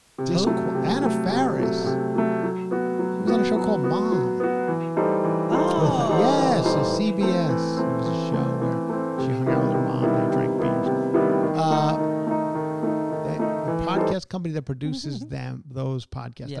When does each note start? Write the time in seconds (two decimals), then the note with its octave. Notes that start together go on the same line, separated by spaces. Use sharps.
0.18 C3
0.46 F#3 A3
0.75 C3
1.02 F#3 A3
1.31 C3
1.59 F#3 A3
1.87 C3
2.15 F#3 A3
2.43 F#3
2.71 B3 F#4
2.99 F#3
3.27 B3 F#4
3.56 F#3
3.84 B3 F#4
4.12 F#3
4.40 B3 F#4
4.68 E3
4.96 G3 D#4 A4 C5
5.24 E3
5.52 G3 D#4 A4 C5
5.80 E3
6.09 G3 D#4 A4 C5
6.37 E3
6.65 G3 D#4 A4 C5
6.93 E3
7.21 A3 C4
7.49 E3
7.77 A3 C4
8.06 E3
8.33 A3 C4
8.62 E3
8.89 A3 C4
9.18 C3
9.46 D#3 G3 B3 E4
9.74 C3
10.02 D#3 G3 B3 E4
10.30 C3
10.58 D#3 G3 B3 E4
10.86 C3
11.14 D#3 G3 B3 E4
11.43 D#3
11.70 A3 D#4
11.99 D#3
12.27 A3 D#4
12.55 D#3
12.83 A3 D#4
13.11 D#3
13.39 A3 D#4
13.68 E3
13.96 G3 D#4 A4 C5